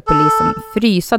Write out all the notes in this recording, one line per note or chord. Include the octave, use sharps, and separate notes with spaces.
A4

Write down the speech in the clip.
polisen frysa